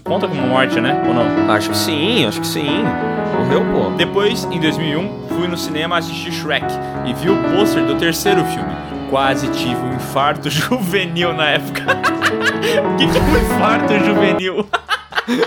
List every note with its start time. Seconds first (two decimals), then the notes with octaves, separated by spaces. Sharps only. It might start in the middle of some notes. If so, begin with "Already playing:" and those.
0.06 G#2 F#3
0.22 F#3
0.38 G#2 D4
0.55 D4
0.71 E3 E4
0.88 F#4
1.04 E3 E4
1.20 D4
1.36 G#2 E4
1.69 G#2
2.02 E3
2.36 E3
2.68 E2 D4
2.85 B3
3.00 E3 A3
3.17 G#3
3.33 E2 F#3
3.50 F#3
3.66 C#3 G#3
3.83 G#3
3.99 C#2 F#3
4.21 F#3
4.32 C#2
4.44 F#3
4.65 B2 G#3
4.98 B2
5.30 F#2 E4
5.63 F#2
5.96 E3
6.30 E3
6.61 C#2 F#4
6.94 C#2
7.27 B2 E4
7.44 D4
7.60 B2 E4
7.76 E4
7.93 D2
8.26 E3 F#4
8.59 D2
8.91 C#3
9.24 C#2 D4
9.46 E4
9.57 E3
9.68 F#4
9.90 C#2
10.23 C#3
10.56 C#2
10.88 E3
11.21 C#2 F#4
11.54 C#3
11.86 G#2 F#4
12.08 E4
12.19 G#2
12.31 A3
12.52 E3 A3
12.69 G#3
12.85 E3 F#3
13.01 E3
13.17 G#2 F#3
13.34 A3
13.50 G#2 B3
13.67 D4
13.83 E3 C#4
14.00 E4
14.16 E3 G#3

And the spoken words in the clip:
conta como morte, né? Ou não? Acho que sim, acho que sim. Morreu, pô. Depois, em 2001, fui no cinema assistir Shrek e vi o pôster do terceiro filme. Quase tive um infarto juvenil na época. O que, que é um infarto juvenil?